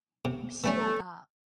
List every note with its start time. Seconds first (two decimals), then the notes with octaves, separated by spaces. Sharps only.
0.25 C3
0.64 E3 G3 A3 C#4